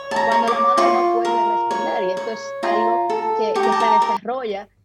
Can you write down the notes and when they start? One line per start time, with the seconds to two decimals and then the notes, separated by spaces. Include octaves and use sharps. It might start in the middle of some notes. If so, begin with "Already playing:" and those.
Already playing: C#5
0.11 A5
0.16 A#5
0.32 C#5
0.48 D6
0.77 F4 C#6
1.25 A#4
1.71 C#5
2.17 C#5
2.63 F4 A#5
3.10 A4
3.55 G4 C#6
3.63 A#5
3.72 A5
3.80 A#5
4.02 A#4